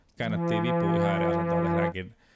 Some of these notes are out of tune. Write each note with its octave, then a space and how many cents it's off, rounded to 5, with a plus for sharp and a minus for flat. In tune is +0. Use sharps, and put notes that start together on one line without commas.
E3 +45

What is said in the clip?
käännettiin vipu ihan eri asentoa, tehdäänkin